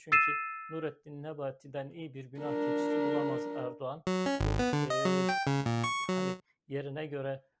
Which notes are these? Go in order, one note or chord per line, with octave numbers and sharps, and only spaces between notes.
E6 A6 C7 D#7 E7
D4 A#4
F#3
C#4
G#1
B3
D3
D#5
F#3
G5
C#3
A#2
C#6
F#3